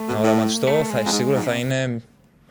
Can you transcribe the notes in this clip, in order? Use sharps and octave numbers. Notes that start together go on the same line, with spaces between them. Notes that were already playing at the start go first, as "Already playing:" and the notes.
Already playing: A3
B2
A2
A3
G#3
F2
G#2
G#2
C3